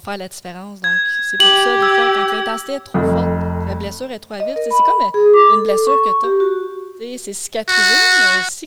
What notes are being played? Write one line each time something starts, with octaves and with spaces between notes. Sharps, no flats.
G#6
G4 F#7
E6 G#6
F1 F2
D#5
A#4
B5
G#4
D6
A4
C#6
G4
F#4
F#4